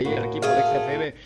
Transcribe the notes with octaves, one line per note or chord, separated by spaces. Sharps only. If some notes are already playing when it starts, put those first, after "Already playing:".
A2 A#3 F#4
A3 G#4 F5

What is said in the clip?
ahí al equipo de ExaFM